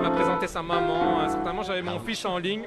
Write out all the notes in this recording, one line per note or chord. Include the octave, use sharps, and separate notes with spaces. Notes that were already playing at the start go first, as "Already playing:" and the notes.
Already playing: C#3 F3 A3 C4 D#4
A4 B4
F4 G4
F4
G2 E3 A3 F#4